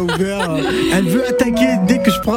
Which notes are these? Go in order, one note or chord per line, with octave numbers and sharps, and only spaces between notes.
C#4
F#4
E4
B3
B4
B4
A#3
E5
F#3
C#5
E6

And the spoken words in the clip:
ouvert. Euh, elle veut attaquer dès que je prends